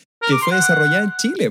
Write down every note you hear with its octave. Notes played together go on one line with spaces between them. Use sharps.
A#4
D6
C6
F#5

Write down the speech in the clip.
que fue desarrollada en Chile.